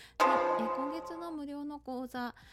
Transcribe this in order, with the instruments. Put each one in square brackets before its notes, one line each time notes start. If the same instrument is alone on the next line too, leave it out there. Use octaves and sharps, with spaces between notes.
[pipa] C#3 F3 G#3